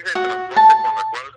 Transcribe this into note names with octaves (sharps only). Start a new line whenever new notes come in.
F#4
A5